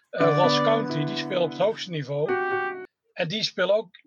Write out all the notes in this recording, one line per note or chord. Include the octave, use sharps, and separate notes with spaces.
D3 D5
B3
E4
F#4 G4
F#4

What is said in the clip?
Ross County, die speelt op het hoogste niveau. En die spelen ook